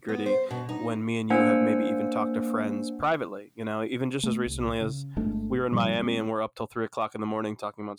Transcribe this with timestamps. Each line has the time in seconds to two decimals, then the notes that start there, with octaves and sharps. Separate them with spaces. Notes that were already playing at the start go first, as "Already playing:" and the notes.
0.09 B3
0.26 C5
0.51 B2
0.69 D#4
1.30 A#3 D4 C5 F#5 G#5 E6
4.23 A3
4.46 C2
4.81 C#3
5.16 G1 G#3 A3 D4
5.72 G2 B2 F3 G3
6.00 G#3 C4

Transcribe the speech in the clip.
gritty, when me and you have maybe even talked to friends privately, you know, even just as recently as we were in Miami and we're up till three o'clock in the morning talking about